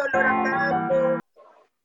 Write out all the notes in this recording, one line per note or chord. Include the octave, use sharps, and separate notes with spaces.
F3 A3 C#4 F4 F#5
G5
F#5
E3 G3 A#3 G5
F#5
E3 G3 A#3